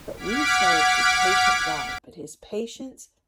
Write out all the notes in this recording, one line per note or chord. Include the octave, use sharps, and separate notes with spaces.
F#5 D6 F6 G#6 B6 D7